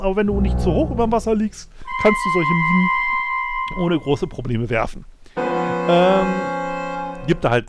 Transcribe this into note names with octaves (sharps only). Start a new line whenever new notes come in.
B1 E2
B5 C6
F3 B3 C#4 B4 C5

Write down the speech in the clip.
aber wenn du nicht zu hoch über dem Wasser liegst, kannst du solche Minen ohne große Probleme werfen. Ähm, gibt da halt